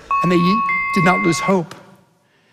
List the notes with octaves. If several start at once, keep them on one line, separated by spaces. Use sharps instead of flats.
C#6
C7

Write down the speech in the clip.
and they did not lose hope.